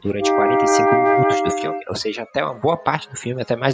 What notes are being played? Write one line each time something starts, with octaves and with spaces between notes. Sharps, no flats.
D#4 G4 F5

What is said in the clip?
durante 45 minutos do filme, ou seja, até uma boa parte do filme, até mais